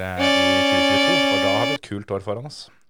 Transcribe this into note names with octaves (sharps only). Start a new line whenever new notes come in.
C#4 D5